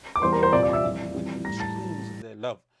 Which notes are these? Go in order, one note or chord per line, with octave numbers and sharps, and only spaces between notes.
D6
E2 E3 G3 C5 C6
A#4 A#5
C5 C6
C2 A#2 G3 D5 D6
D5 D6
E5 E6
F2 E3 G3
F2 E3 G3
A2 G3 A#5 A#6
A5 A6